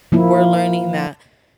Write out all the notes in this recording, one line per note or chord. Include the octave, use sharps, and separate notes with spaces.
F3 A#3 E4